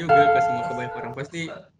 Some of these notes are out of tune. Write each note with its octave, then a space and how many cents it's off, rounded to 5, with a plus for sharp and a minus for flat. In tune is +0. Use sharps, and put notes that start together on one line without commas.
A4 +0 F5 -5